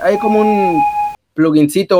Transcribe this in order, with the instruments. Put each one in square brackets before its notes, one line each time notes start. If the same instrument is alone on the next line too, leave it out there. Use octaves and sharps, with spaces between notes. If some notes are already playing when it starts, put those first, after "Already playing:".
[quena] G#5